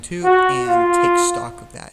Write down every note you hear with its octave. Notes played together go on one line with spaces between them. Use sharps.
F#4
F4